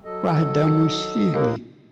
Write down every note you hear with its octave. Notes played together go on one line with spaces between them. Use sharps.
F#3 A4 D#5
D#2 D#3 A#3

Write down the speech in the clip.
guardamos firme